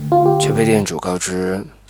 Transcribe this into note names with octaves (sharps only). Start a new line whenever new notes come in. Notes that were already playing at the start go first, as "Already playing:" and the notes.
Already playing: D3 A3
F4
G4